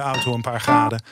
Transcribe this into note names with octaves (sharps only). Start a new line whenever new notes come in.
A#5
D4